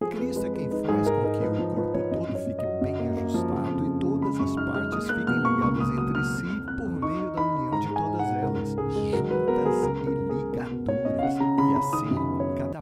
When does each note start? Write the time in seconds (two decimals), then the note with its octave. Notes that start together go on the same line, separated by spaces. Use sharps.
0.01 F3 G#4
0.19 F2 B4
0.36 G#3 B4
0.54 G#3 B4
0.71 D#4 B4
0.88 G#2 G#4
1.06 G#2 A#4
1.24 D#4 A#4
1.42 F3 B4
1.59 F3
1.76 F3 B4
1.94 F3 C#5
2.11 F#2 D#5
2.29 F#2
2.35 C#5
2.47 F#2
2.59 D#5
2.65 F#3
2.81 F#2
2.99 A#3
3.17 A#3
3.34 F3
3.52 C#3
3.69 F2
3.87 C#3
4.04 C#3
4.22 G#3 B5
4.39 F#2 C#6
4.57 D#4 F6
4.74 G#3 F6
4.92 A#3 D#6
5.09 A#3 F#6
5.27 B2 F6
5.45 A#3 C#6
5.62 C#2 C#6
5.80 C#2 D#6
5.97 F#3 D#6
6.15 F#3 F6
6.33 F2
6.50 F2 F6
6.67 F2 F#6
6.86 F2
7.02 D#4 C#6
7.20 D#4
7.37 D#4 B5
7.56 D#4
7.72 G#2 A#5
7.90 G#3
7.96 G#5
8.08 G#2
8.19 F#5
8.25 G#2
8.42 C#2 A#4
8.60 C#2
8.77 C#2 G#4
8.95 G#3
9.13 F#3 A#4
9.31 F#3 B4
9.48 B3 A#4
9.65 F#3 G#4
9.83 C#2 A#4
10.00 C#2
10.07 A#4
10.18 C#2
10.29 G#4
10.36 C#3
10.53 B2 A#4
10.71 B2
10.88 B2 C#5
11.05 C#4 D#5
11.19 F5
11.23 C#3 F#5
11.40 C#3 A#5
11.58 C#3 B5
11.76 C#3 B5
11.93 D#3 D#6
12.11 F#2
12.17 B5
12.28 B3
12.40 C#5
12.46 D#3